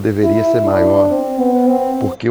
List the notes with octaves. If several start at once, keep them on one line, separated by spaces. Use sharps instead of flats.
E4
D4
C4
B3
C4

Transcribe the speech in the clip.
deveria ser maior, porque